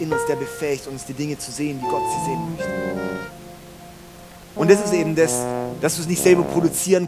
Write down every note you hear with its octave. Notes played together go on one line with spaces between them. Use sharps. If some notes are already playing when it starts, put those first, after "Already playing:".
A#4
A2 F#4 A5
E3
F#2 G3 C5
A#4
G#3
B2
C#2